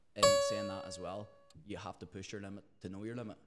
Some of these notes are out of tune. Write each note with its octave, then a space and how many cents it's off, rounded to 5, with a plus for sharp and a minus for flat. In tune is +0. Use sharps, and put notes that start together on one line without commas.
C#5 +25